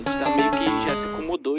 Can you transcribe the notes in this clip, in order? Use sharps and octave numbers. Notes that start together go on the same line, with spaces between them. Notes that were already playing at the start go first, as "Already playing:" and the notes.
C#4
D4
A3
C#4
A2
G#3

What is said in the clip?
gente tá meio que já se acomodou